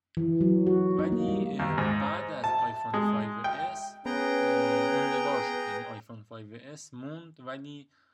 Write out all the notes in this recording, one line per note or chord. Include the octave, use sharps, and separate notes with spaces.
E3
F#3
F#4
D#4
A#3
G3
D#2
G#2
A5
G#3
G5
B3 C#4 G#4 B4 G5 A#5